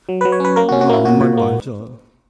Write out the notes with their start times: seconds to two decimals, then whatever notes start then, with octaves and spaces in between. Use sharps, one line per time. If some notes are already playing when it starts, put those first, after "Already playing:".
0.09 F#3
0.21 B4
0.25 F#3
0.32 C#5
0.40 C#4 B4
0.56 A#3 A#4
0.69 F#4
0.72 C#4
0.81 F#4
0.89 A#3 E4
1.05 A#2 F#4
1.21 A#2
1.37 A#3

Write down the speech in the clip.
그냥 아무 말 말자.